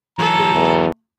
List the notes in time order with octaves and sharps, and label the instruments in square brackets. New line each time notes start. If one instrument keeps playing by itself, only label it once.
[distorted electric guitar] E3 F#3 [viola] A4 [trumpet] A#5
[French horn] E2